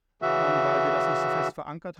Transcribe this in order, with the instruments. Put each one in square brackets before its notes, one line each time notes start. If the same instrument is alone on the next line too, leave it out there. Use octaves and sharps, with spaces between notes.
[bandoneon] C#3 E3 F#4 E5